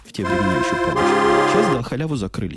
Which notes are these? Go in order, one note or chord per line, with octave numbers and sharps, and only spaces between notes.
E4 F4 C5 C6
G#2 C#3 F4 G4 G#4 C6